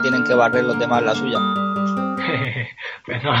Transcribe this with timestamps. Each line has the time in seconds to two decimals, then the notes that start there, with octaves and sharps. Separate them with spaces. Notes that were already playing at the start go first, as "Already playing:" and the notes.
Already playing: A#3 F6
0.12 D3
0.32 A#3
0.53 D3
0.73 A#3
0.94 D3
1.15 A#3
1.35 G3 D#6
1.56 G3
1.76 G3
1.97 C4
2.17 C4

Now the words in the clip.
tienen que barrer los demás la suya. pues